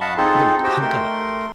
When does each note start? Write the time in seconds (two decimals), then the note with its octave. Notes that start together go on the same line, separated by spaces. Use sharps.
0.01 D#5 F5 F#5 A5 B5
0.17 C4 D#4 F4 G#4 A4
0.64 F#4 G4 C5 D#5 G5
0.81 A3 A#4 C6